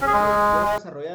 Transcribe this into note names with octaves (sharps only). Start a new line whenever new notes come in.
C#4
G#4
G#3